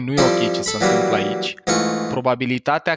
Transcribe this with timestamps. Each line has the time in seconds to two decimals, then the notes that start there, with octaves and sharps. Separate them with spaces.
0.18 F3 G3 C4 E4 A4 C5
0.66 A4 B5
0.81 E3 F#3 G3 A#3 E4
1.67 G#2 E3 A3 F4 C#6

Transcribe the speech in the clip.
nu e ok ce se întâmplă aici, probabilitatea